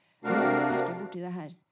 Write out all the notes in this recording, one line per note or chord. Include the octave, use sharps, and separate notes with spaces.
C3 A3 D4 F#4 A#4 F5